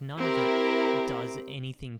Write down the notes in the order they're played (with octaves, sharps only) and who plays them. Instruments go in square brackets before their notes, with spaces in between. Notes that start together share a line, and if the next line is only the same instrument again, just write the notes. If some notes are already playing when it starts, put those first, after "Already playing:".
[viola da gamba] C4 G4 [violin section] E4 A#4